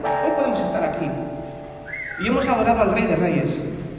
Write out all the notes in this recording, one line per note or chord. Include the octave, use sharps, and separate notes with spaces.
A4 D5 E5 G5 G#5 A#5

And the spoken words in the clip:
hoy podemos estar aquí. Y hemos adorado al Rey de Reyes,